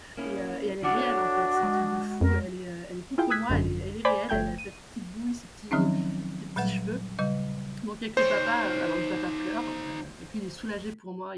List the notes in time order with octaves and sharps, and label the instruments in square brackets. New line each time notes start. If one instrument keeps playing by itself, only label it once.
[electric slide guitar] A#3 C#4 E4
[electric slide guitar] C#3 E4 F#5 [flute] D4 [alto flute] F#4
[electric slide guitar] A4 C#5 E5
G#3
[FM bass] F2 [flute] A#4
[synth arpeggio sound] E4 F4 G#4 G5
D#6 E6 F#6 G#6 B6
G#1 F#2 D3
C5 D5 G#5 B5 D6
G1 A3 G5 G6 G#6
D#7
[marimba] D#3 F3 F#3 C4 C#4 D#4
A#2 F#3 G3 B4 F#5
C#3 G3 D#5
[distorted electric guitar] D#4 C#5 [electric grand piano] C5